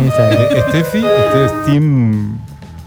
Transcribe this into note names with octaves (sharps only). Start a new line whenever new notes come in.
D#5
D5
C5
B4
B4
G#4 D#5
D#4
D#4